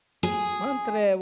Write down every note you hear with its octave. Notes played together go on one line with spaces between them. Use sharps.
G#4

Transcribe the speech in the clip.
Mă întreb,